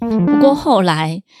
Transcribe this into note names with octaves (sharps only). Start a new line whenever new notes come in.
A#3
A3
F3
D4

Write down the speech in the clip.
不过后来，